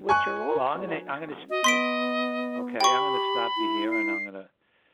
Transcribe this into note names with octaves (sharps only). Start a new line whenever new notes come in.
G#5 C#6 F#6
F#4 D#5
B3 C6 B6 D7
G4 G5 B5 C#6
E4
C7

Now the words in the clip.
which are also Well, I'm gonna- I'm gonna-. Okay, I'm going to stop you here, and I'm going to